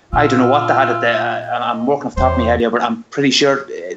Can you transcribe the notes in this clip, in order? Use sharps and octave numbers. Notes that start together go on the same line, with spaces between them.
A#2 F4 E6
D#5
E2 C3 C5 C#5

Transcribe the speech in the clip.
I don't know what they had at the. Uh, I'm working off the top of my head here, but I'm pretty sure uh,